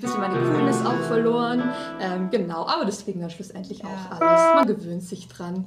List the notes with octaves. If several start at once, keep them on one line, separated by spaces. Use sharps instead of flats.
B3 F#4
C3 D#3 F3
A3 F#4
E3
D4 E4
E4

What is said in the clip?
bisschen meine Coolness auch verloren. Ähm, genau, aber das ging dann schlussendlich ja. auch alles. Man gewöhnt sich dran.